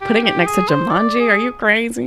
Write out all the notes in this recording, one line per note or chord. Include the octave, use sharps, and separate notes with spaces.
G4
G4
G#4
C5
D5
G#4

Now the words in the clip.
Putting it next to Jumanji, are you crazy?